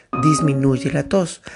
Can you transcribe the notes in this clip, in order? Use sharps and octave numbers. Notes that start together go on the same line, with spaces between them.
C3 D#6
C#4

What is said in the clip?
Disminuye la tos.